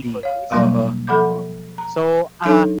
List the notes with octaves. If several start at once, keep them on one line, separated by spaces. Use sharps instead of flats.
C#5 F5
E2 B2 F#3 G3 A#3
F3 A4 F#5 B5 D6 G6
A#5
F#3 D4 D#4 A4 C#5